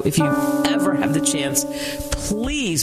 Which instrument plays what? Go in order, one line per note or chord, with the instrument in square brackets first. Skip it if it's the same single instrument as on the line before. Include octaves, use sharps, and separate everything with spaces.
[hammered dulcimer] C#3 D4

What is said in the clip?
if you ever have the chance. Please